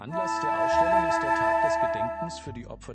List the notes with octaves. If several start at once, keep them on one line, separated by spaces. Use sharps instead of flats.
E4 A5